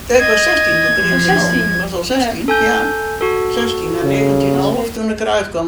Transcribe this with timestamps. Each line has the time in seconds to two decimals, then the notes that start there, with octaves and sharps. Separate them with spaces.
0.19 D#5 G#6
0.98 F3
2.48 A4 G#5 G6
3.21 F#4 A4
4.04 C#3